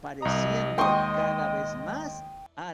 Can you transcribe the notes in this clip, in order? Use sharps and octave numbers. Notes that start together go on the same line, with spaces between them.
C2 D#5 A#5
D#2 G#3 G5 C6 C#6 D#6